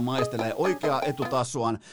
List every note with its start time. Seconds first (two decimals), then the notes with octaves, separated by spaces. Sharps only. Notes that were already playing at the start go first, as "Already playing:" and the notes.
0.18 G#4 D#5
0.39 E4 G5
0.64 C#4 D4 G#4
0.83 A3 C4 D#5
1.02 G5
1.22 B3 F4